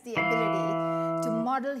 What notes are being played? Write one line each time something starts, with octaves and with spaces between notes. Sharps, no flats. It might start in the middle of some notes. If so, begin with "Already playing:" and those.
E3 F5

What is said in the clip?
the ability to model